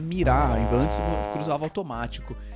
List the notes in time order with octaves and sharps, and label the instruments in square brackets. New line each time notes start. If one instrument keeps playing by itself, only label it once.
[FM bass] B1 [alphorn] G#2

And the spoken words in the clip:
mirar. Antes você cruzava automático.